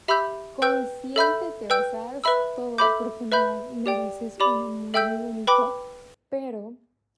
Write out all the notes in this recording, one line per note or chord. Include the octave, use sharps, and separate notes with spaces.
G4 E5 B5 E6 G6
B4 G5 E6 G6
A4 E5 B5 G6
B4 G5 E6 G6
B4 E5 B5 E6
A4 E5 B5 D6 G6
B4 E5 B5 G6
G4 D5 G5
G4 D5 B5 D6
A4 E5 G5 E6 G6
B4 G5 B5 D6